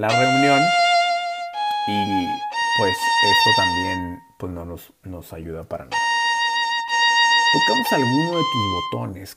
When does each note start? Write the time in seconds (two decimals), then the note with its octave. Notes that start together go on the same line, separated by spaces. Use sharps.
0.09 F5
1.55 G#5
2.52 A#5
3.01 A#5
5.92 A#5
6.90 A#5
7.86 A#5
8.35 C6